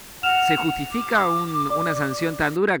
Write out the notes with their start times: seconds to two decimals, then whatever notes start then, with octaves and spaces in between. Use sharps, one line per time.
0.23 F#5 F6 E7 F7
0.91 D6
1.70 D5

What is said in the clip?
¿se justifica una sanción tan dura?